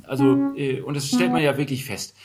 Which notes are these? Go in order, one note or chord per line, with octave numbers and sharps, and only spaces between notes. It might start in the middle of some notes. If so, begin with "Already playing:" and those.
C#4
B3